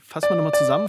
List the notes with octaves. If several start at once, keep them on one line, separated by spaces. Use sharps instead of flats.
D5
D5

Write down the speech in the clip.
Fassen wir nochmal zusammen.